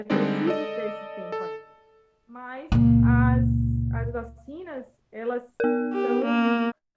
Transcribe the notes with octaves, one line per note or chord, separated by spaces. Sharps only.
D3 G3 G#3 C4 D#4 D5
A4 D5 D#5
A4
C#2 A#2
B3 A#4
G4
A#3